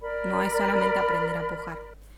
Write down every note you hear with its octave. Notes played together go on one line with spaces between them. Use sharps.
A#4 D5 B5